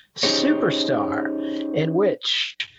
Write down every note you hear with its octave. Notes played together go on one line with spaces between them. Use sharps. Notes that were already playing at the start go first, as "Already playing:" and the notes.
C#4 D#4 G4 G#4 C5 C#5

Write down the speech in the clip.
Superstar, in which